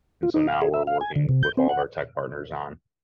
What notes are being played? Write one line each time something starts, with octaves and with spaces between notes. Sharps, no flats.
F4
D#4
F5
G#4
E5
F5
G#5
D3
C3
G6
C4
F#5